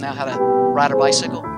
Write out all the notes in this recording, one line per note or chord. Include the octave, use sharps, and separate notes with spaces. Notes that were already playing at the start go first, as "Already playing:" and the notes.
Already playing: C2 B2 B3
G4 B4
G#4 C5